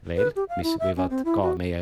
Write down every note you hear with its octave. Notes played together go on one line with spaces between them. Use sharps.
B4
G4
F5
E4
E5
C#4
C4
E4
F#4